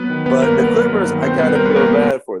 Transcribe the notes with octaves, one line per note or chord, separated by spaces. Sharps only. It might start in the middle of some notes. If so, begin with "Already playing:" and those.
Already playing: F#3 B3 B4
D#3
D#3 B3 B4
G2 A#3 A#4
G2 B3 B4
F#3
G2
D#3
B2 C4 C5
G3 B3 B4
G3 A#4
B4
B2 A#3 A#4
B2